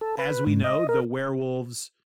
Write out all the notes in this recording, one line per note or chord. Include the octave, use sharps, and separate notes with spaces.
A4
B4
G#2
D#5
A#4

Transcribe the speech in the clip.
as we know, the werewolves